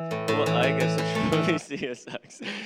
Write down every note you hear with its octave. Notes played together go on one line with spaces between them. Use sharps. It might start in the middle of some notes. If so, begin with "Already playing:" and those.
Already playing: E3
A2
A2
E3
E3
E3
E3
A3
E3